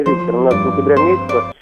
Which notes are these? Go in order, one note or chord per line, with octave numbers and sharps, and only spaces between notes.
F3 C5
G2 D5
C4 C5
D5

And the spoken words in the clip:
Викторовна. У нас с сентября месяца